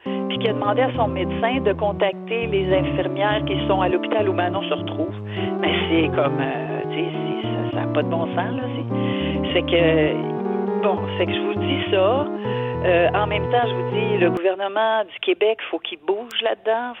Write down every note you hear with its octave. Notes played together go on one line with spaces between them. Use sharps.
G3 C4
B2
C4 D4
B2
E2 C4
G3
E2
F#3
F#3
D2
C#3 D4 E4
C#3
D2
A3
A3
G#2
F3
G#2
G#2
G3 E4 F#4
F4 G4
F2
G4 A4
C3
F#4 G#4
G#4
D#3 G4 A4
D#3
F#4 G#4
D#3
A3 E4 F#4
A#2 D#4 F4
A#2 D4 E4
F#3 B3 C#4
A#2
A#2
G3 C4 D4
D#2
C4 D4
D#2
D#3 C#4 D#4
D#4 F4
A#3
F#4 G#4
G3
F#4 G#4
G#3 G#4 A#4
G2 A4 B4
E4
G#3 D#4 F4
G2 D#4 F4
G2
G#3
B2 A4 B4
E2
B2
A#4
B2 A4 B4
B2 A4 B4
F#3 G#4 A#4
A#3 E4 F#4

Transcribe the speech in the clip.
puis qui a demandé à son médecin de contacter les infirmières qui sont à l'hôpital où Manon se retrouve. Mais c'est comme, euh, tu sais, ça n'a pas de bon sens, là. C'est, que, bon, c'est que je vous dis ça. Euh, en même temps, je vous dis, le gouvernement du Québec, faut qu'il bouge là-dedans,